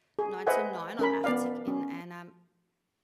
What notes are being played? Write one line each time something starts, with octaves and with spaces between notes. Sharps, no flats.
G#4
B4 C5 D#5 E5 F#5 G#5
C#4 A#4 B5
B3 D5 F5
C#4